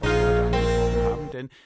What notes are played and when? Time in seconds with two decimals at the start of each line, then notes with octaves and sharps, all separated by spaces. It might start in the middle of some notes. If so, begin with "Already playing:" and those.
0.03 A#1 D#4 F4 G#4
0.53 C4 A#4